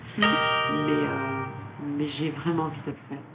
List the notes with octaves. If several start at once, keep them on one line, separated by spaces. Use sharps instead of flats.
G4 A#4 D#5